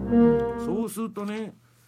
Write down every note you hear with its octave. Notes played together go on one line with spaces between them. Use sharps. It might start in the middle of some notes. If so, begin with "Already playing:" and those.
Already playing: C2 A#2
A#3